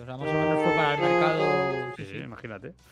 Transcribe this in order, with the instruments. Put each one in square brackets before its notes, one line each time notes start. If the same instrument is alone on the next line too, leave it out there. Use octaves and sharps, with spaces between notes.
[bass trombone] D#3 [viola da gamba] G4
[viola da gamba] A4
[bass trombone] F3 [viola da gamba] G#4
[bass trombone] F#3 [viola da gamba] G#4